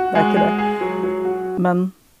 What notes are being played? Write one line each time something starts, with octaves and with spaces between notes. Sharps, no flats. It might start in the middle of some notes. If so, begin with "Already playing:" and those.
Already playing: F#4
G#3
G#3
G#4
F#3
F#3
F#4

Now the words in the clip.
Det er ikke det. Men